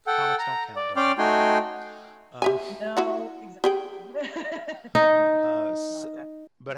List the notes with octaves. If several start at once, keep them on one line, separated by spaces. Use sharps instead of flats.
A4 F#5 G5
A#5
D5
C#4 D5 G5 C6 D6 F6
A3 D#4 F#4 G5 G#5 C6
G4 E5 G#5
E4 F#4 F#5
G4 G#4 G5
D#4